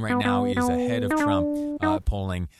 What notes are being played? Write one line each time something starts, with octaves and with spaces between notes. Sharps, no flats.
B3
B3
B3
D#4
D4
D#4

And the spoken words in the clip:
right now is ahead of Trump, uh, polling